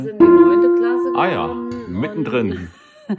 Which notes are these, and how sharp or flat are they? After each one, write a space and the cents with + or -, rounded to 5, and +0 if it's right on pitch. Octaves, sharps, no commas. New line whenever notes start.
F4 -10